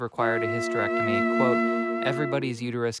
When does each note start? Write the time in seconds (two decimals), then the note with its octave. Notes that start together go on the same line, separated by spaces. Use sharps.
0.18 A#3 F4 E5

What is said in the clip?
required a hysterectomy, quote, everybody's uterus